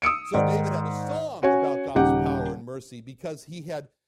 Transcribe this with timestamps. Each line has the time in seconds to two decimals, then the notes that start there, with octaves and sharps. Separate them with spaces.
0.02 D#6 E6 C#7 D7
0.34 G#2 D#3 D5
1.42 C#4 F#4 C#5 G#5
1.95 D#1 C#3 D#4 G4 F#5